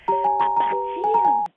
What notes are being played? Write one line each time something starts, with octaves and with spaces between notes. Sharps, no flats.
G4 C#5 A#5
G#5
A#5
A#5
G4 B4
G#5
A#5
G#5